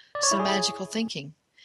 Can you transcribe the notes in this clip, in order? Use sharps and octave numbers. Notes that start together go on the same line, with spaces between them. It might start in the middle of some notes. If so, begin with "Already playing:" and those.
D5
C#5
E4
G#4